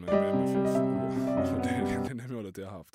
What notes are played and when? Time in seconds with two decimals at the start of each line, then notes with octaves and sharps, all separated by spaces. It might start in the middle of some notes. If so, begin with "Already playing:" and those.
0.08 D5
0.12 G3 D#5
0.33 C3
0.55 G3
0.65 D#5
0.75 C3 E5
0.96 C3
1.16 C3
1.27 D5
1.37 F#2 D#5
1.59 B3
1.79 G3